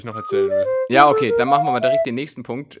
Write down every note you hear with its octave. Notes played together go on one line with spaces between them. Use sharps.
D#6
G4
D5
C5
E4
A4
A#4
F5
F#5
E5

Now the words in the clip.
ich noch erzählen will. Ja, okay, dann machen wir mal direkt den nächsten Punkt.